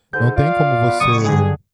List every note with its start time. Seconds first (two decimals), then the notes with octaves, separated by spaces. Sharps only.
0.13 G#2 D3 G6
0.36 F4 D5 F5
0.88 B3
1.00 F#1 D5 C#6 D#6
1.25 G2 D3 G#4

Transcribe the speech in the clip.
Não tem como você